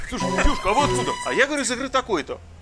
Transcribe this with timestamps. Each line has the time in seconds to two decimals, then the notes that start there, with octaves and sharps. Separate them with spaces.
0.20 C3 F#3 B5
0.49 C6
0.78 B2 F#3 B5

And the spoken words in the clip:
Слушай, девушка, а вы откуда? А я говорю, из игры такой-то.